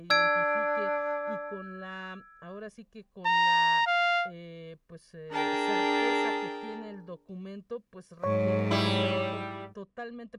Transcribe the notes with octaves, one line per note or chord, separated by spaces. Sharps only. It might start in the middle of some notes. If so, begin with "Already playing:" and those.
D4 E6 G#6 D7
A#5
F5
D4 G#4 A#4 G5 A5
G#2 F#3 C#5
G3 E4